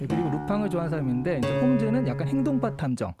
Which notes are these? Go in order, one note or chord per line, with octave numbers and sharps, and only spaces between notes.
D2
C#3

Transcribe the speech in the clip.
네, 그리고 루팡을 좋아하는 사람인데 이제 홈즈는 약간 행동파 탐정.